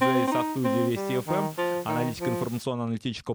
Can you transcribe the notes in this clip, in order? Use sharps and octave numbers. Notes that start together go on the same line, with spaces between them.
C4
C4
D#4
C4
G3
D#3
F3
D#3
F3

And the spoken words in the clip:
связи со студией Вести ФМ, аналитик информационно-аналитического